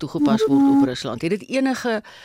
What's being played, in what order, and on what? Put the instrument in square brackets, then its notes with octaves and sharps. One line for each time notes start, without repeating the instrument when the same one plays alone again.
[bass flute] D4
A3
A4
C#4